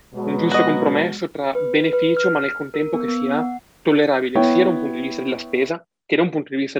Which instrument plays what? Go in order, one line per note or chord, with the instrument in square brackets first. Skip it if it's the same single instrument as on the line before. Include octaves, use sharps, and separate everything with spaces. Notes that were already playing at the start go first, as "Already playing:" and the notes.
[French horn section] B2 F#3 [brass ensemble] G#3
[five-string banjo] F#4 D#5
[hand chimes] B4
B4
F6
A#4
B3
B3
F#5
[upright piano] B3 E4 C#5 G5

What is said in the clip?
un giusto compromesso tra beneficio, ma nel contempo che sia tollerabile sia da un punto di vista della spesa che da un punto di vista